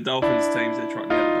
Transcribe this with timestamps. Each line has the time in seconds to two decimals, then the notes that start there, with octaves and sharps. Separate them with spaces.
0.22 D4 E4
1.10 D#4 F4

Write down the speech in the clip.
Dolphins teams they're trotting out at the